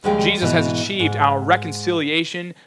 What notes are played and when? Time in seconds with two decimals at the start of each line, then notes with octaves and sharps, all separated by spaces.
0.04 D#2 F3 G3 G#3 G#4 G5
0.41 G#2 B2 E3
0.99 G#2